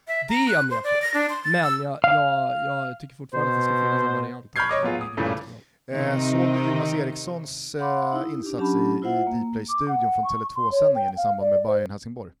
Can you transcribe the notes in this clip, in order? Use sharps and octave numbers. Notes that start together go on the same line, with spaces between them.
E5
A#5
F#6
C5
D5
A#6
D4
C6
A6
E6
F5
B2 C5
B5 C#6 F6 G6 G#6 C7
C#5 D#5 D6
F#3 B3 F4 G#4
D#6
G2 A#2 C#3 E3 A3
C3 D#3 C4 D#4
F5 F#5 B5 C6 D6
D#4 E4
D4 G4
F#3 C#4 D4 G4 A5 B5
E4 F4 C5 E5 F#5
A#3
D6
F#5
C#6
C6
C#5
G5
F5
D5
C5